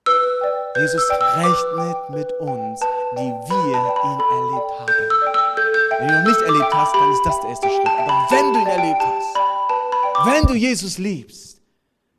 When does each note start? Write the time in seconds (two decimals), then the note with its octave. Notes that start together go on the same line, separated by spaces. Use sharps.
0.06 B4 E6
0.41 D5 G5
0.75 B4 G6
0.98 E6
1.09 D5 G5
1.21 E6
1.44 B4 D6
1.78 G5
2.13 B4
2.48 G5
2.81 B4 A5
3.16 D5 G5
3.50 B4 B5
3.74 A5
3.85 D5 G5
3.96 B5
4.19 A4 B5
4.53 D5 G5
4.88 A4 G6
5.10 E6
5.22 D5 G5
5.34 E6
5.57 A4 G6
5.74 G6
5.91 E5 G5
6.09 G6
6.25 A4 E6
6.49 D6
6.60 E5 G5
6.72 B5
6.94 G4 B5
7.29 E5 G5
7.63 G4 G5
7.86 A5
7.98 E5 G5
8.09 B5
8.31 G4 A5
8.55 A5
8.66 D5 G5
8.78 G5
9.00 G4 A5
9.35 D5 G5 B5
9.69 B4 A5
9.92 B5
10.03 D5 G5
10.15 D6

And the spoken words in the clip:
Jesus rechnet mit uns, die wir ihn erlebt haben. Wenn du ihn noch nicht erlebt hast, dann ist das der erste Schritt. Aber wenn du ihn erlebt hast, wenn du Jesus liebst,